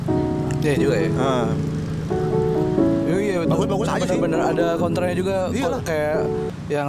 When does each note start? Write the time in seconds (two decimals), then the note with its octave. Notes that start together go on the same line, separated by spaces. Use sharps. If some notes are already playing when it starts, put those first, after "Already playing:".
0.08 E1 D#2 C#3 D#4 F#4
0.75 F#1 F#2 E3 A3 E4 G#4
0.98 E4 G#4
1.20 F#4 A4
1.42 F#1 F#2 D#3 A3
2.10 D#2 D#3 F#3 A3 F#4 A4
2.32 F#4 A4
2.55 D#4 F#4
2.77 B1 A2 E3 A3 C#4 E4
3.44 E1 D#2 D#3 F#3 C#4
4.12 E2 C#3 F#3 A3 C#4 E4
4.34 D#4 F#4
4.56 E4 G#4
4.79 G#1 F#2 C#3 G#3
5.46 F#1 E2 B2
6.14 F#2 D#3 A3 F#4 A4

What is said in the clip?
Iya juga ya. nah, Iya, iya. Bagus-bagus aja sih. Bener ada kontranya juga Iyalah. kayak yang